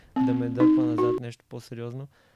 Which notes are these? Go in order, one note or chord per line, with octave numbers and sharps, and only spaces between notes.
C4
D#4
F#4